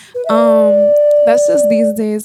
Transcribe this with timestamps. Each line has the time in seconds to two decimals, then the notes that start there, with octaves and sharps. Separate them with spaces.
0.15 B4
0.25 E5
0.30 D5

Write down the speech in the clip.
um that's just these days.